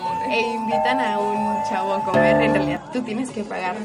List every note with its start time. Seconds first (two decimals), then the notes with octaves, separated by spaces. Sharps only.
0.01 A5
0.71 D#5 G5
2.14 D2 C5 A6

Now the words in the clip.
e invitan a un chavo a comer, en realidad tú tienes que pagar.